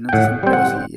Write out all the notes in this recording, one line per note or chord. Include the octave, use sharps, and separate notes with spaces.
G5
A2 F#5
G3 C4 G5
F#5